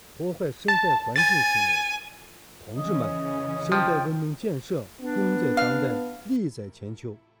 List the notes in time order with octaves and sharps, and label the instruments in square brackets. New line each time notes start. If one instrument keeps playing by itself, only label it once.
[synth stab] A5
[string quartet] G#5 [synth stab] A6
[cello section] C#3 E3 C#4 [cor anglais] D#5
[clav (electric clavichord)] F3 [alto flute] G5
[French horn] B3 [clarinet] D4
[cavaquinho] F5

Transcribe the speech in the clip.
破坏生态环境行为。同志们，生态文明建设功在当代，利在千秋。